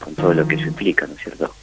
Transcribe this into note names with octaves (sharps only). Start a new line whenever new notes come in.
D#3 F3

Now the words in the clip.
todo lo que eso implica, ¿no es cierto?